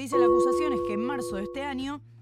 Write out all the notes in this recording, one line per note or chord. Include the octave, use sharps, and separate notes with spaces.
F4 B4 C#6